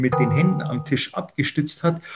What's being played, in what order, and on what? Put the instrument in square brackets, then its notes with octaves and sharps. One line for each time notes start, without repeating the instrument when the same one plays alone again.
[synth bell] D3 D#3 D#6